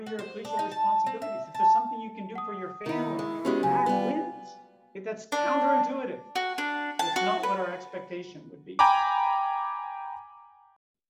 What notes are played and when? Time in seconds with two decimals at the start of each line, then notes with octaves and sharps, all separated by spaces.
0.06 F#4
0.19 C5
0.45 D4
0.59 D#4
0.72 A5
1.07 C4
1.22 E5
1.54 A5
2.35 F#5 D#6
2.86 D#3 D#4 E4
3.19 G#3
3.45 G#3 B3 C#4 F#4 G4
3.63 C#3 F#3 G#5
3.86 G3 B3 F4
5.32 D4
6.36 F#4
6.58 D4
6.99 A5
7.16 F#4
7.43 B4
8.79 G5 G#5 A#5 B5 D6